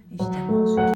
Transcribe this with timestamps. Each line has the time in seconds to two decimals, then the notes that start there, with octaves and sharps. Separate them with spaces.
0.19 F#3
0.49 A3
0.77 F#3 F#5